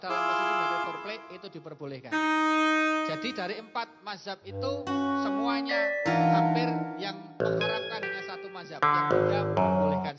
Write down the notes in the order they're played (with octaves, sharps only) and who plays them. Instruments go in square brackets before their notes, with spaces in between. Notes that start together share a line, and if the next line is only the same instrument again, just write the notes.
[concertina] E4 F4 G#4 C6 D6 E6
[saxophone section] D#4
[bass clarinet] G2
[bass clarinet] C#4 [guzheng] F#4
[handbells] D5 B6
[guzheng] E3 F4 A#5 [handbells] D4 D#4 F#5 [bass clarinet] A#4
[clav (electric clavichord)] A1
G#5
G4
D3
G#1
F#2